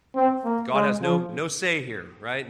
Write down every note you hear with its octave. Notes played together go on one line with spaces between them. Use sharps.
C4
A#3
G#3
F3